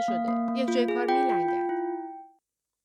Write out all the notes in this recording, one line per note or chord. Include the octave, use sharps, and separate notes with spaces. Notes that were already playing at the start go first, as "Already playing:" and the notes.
Already playing: F5
A#3
A#3
A#3
F4
G#4
F4 G5
F4
F4
E4